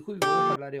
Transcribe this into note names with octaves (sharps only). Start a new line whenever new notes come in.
D3 F3 A#3 F4 G4 A4